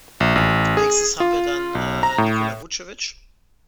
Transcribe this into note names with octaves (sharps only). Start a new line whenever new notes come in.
A#1
A1
G#4
F4
B1
A#5
A2